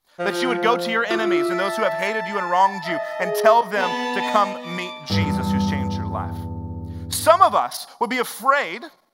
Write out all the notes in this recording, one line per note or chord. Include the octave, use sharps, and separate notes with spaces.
F3
F4 E5 D6
A5
D#5 E5
G#4
B3 A5
D#5
D6
E2 G2